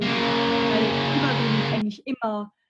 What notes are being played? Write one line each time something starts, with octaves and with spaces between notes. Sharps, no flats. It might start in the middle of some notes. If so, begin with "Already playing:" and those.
C#3 A#3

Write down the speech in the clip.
oder so. Weil überwiegend eigentlich immer